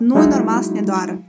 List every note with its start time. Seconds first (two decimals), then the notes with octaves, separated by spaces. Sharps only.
0.15 F#3 G#3 D#4 E4 F#4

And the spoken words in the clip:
Nu e normal să ne doară.